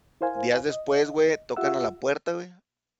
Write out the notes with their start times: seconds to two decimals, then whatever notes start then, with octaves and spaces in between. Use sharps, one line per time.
0.21 E4 A#4 C5 F5 G#5
0.70 D#5
1.57 F4 G4 E5 F#5 E6